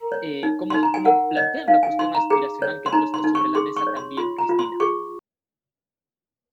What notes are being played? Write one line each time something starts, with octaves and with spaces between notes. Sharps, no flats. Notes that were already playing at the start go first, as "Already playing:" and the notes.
Already playing: A#4 A#5
C#5
D#4
D#4 C6
A#5
G#5
A#4 F#5
C#5 D#5
D#4 F5
G#5
D#4 C6
A#5
G#4 A#5
C#5
C6
D#4 A#5
C6
D#4
C#6
G#4 C6
C#6
C#5
C6
F4 C6
A#5
F4
C6
G#4 C#6